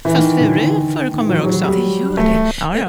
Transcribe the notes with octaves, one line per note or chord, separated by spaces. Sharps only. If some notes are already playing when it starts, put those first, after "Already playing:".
E3
D#3
D3
D#3
D#3
E3
F#3
F3
G3
F#3
G3
A3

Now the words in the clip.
Fast furu förekommer också. Det gör det. Ja.